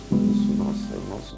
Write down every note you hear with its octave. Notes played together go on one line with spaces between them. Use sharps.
C#3 F#3 G#3 B3